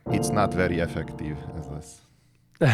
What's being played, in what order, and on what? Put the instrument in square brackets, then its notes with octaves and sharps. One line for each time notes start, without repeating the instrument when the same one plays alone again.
[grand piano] C2 A#2 D3 F3 F5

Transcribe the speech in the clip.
it's not very effective. Ez lesz.